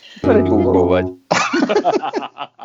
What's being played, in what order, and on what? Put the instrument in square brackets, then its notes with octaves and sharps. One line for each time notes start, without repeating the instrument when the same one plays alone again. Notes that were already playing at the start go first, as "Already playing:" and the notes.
[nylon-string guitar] F#2